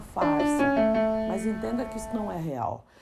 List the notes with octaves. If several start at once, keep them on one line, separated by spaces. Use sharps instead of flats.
D4
D4
C#4
A3
A3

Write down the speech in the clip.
farsa. Mas entenda que isso não é real.